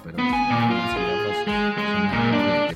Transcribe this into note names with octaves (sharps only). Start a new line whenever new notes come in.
B3
G#5
A#2
F4
G#4
G#3
G#3
A#2
D4